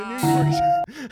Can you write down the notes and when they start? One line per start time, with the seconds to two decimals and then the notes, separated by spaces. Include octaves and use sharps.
0.23 D3 E4 F#5 A#5
0.53 F5